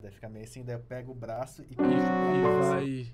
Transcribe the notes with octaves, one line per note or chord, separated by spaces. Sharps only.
F#3 C4 D4 F#4
A4 D5 C6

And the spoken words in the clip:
Daí fica meio assim, daí eu pego o braço e E, puxo pra e mim. assim. vai.